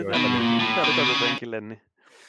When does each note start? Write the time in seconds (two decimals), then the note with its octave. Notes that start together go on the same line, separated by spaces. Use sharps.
0.14 B2
0.38 A#2
0.60 A2
0.84 B2
1.06 C#3